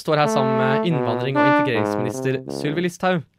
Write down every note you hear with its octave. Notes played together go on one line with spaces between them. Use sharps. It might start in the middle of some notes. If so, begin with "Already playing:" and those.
A3
B2
D4
G#2
C3
C#2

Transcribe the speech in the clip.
står her sammen med innvandring- og integreringsminister Sylvi Listhaug,